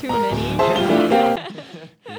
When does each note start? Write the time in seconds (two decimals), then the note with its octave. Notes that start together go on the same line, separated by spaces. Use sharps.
0.09 A#4 A#5
0.31 D1
0.59 G#4 C5 E5 A5 C6
0.76 G3 F4 G7
0.89 A3 D4 E4 F4
1.10 A#3 C4 G4 F5 G5